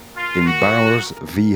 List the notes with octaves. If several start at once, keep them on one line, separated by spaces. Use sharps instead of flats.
F4
F#4